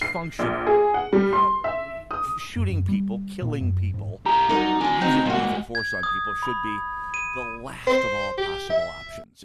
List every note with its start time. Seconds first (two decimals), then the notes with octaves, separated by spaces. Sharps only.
0.01 C7
0.39 A#1
0.67 G#4
0.94 F#5
1.13 G3
1.33 C6
1.64 E5
2.11 D#6
2.56 F#2
2.69 F#2
2.89 G3
3.42 A#2
3.61 F#2
3.94 G#2
4.26 E4 G4 A#5
4.49 G2 F#3 D#4 A#4 D5 F#5
4.81 D3 F#3 A3 D5 G#5 A5
5.01 C4 D#4 F4 F#4 G5
5.26 G2 G3 G#3 A#3 F4 F#4
5.75 G#6
6.03 D#6
6.43 B5
7.14 D#7
7.87 C5
8.38 G4
8.70 E5